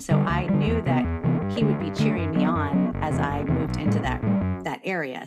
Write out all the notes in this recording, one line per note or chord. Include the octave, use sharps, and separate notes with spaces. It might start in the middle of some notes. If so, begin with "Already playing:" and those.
D3 G3
D2
D3 G3
E2
C3 E3 B3
E2
C3 E3 B3
G2
D3 A3 D4
G2
D3 A3 D4
F#2
F#3 B3
F#2
F#3 B3
F#1
E2 C3
F#1
E2 C3
B1
A2 G3
B1
A2 G3
F#2